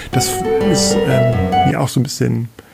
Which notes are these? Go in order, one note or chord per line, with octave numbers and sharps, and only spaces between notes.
F#4
A4
G3
A#4
E5
F#2
F#5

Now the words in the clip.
Das ist ähm, mir auch so ein bisschen,